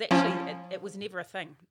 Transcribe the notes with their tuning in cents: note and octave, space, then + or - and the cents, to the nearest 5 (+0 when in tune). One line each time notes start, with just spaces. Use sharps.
F3 +20 C#4 -10 F4 -45